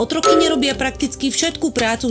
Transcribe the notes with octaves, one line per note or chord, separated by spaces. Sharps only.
F#4 G#4 A4 C#5 F5